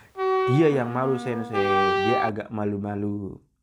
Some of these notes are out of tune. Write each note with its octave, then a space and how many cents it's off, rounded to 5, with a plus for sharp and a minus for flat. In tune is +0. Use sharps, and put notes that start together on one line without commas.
F#4 +35
B3 -45
G4 -10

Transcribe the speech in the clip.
Dia yang malu sensei. Dia agak malu-malu.